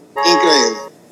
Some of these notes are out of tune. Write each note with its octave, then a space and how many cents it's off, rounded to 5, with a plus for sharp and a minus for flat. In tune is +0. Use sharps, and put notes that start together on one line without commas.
G#4 +30 C#5 +0 A#5 +10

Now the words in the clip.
Increíble.